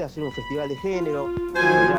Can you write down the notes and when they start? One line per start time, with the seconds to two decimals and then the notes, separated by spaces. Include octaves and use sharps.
0.22 B5
0.94 F4
1.56 D#3 F3 F#3 C5 G#5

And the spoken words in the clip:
de hacer un festival de género, que ya